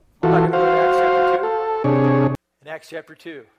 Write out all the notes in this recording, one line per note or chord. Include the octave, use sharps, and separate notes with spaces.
E3 F4 F#4 A4
F#4 C5 F5
A4
C3 D4 G#4 C#5